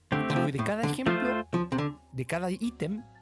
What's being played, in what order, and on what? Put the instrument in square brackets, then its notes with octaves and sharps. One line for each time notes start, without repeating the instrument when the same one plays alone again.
[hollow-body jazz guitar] D3 [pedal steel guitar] A3 C4 G4
[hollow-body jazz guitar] D3
F3
A2
D3
[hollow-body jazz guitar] F3 [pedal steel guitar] A3 F4 C5
[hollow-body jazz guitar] F3
C3
D3